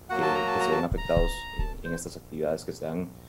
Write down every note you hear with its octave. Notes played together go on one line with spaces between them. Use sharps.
F#3 A#3 F#4 F#5
A5
A#5
A5
A#5
A5
A#5
A5
C5